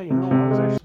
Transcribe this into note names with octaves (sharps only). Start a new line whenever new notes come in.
C3
C3
G#3